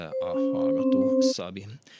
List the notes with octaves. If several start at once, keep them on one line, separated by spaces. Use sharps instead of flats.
C5
C#4
C5
C4
C5